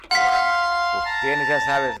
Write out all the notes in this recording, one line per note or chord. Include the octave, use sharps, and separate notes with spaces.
F5 F#5 C6 B6
A5 A#5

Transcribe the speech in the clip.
tu programa. Pues tienes, ya sabes,